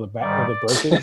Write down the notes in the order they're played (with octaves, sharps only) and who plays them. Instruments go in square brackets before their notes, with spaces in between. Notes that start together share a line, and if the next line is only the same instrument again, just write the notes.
[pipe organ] G#2 D#3 G3 D5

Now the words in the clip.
the back all the birthdays